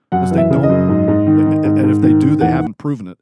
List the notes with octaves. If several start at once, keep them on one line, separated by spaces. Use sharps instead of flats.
F#2 F#5
E3
E5
C#3
D#5
F#2
G#2
G#2
D#3
D#3
G#2
G#2
D#3
D#3
E2 F#5